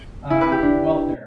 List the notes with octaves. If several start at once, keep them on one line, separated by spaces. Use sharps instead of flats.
E4
B4
G4
D4